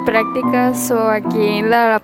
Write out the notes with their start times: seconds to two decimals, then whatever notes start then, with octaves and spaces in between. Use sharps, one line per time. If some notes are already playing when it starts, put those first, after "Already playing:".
Already playing: F3 C4 E4 B5
0.16 D6
0.43 B2 B3 D4 C6
1.25 F3 B3 E4